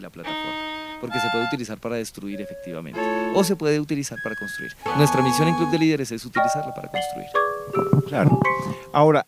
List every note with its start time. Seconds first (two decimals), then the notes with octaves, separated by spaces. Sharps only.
0.24 D#4
1.12 F5 A5
2.32 C#5
2.94 A3 E4 F4 A4 C#5
4.16 G#6
4.86 E2 B3 A4 G#5 C#6
6.35 D5 D#5 G5 C#6 F6 A#6
6.94 D5 F#5 C7 F#7 G7
7.34 G#4 B4 D5 C#6 D6 G#6
7.73 G4 G#4 E6 D7
8.28 G4 G#5 A5
8.44 C5 C6 C#6 B6 C#7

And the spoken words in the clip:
la plataforma porque se puede utilizar para destruir efectivamente o se puede utilizar para construir. Nuestra misión en Club de Líderes es utilizarla para construir. Claro. Ahora,